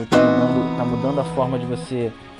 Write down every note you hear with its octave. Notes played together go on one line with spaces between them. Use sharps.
E3 B3 C4 D#4 F#4 D#5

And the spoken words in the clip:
e está mudando, tá mudando a forma de você,